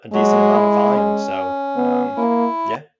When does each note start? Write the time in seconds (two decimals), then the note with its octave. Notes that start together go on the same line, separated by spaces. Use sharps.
0.13 F#3 G#3 F#4
0.54 E4
0.95 C#4
1.76 B3
2.17 A#3 E4